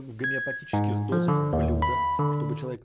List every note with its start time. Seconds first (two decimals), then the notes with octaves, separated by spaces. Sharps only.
0.24 G#6
0.73 G#2
1.12 F3
1.28 D3
1.53 D#2
1.82 B5
2.19 D3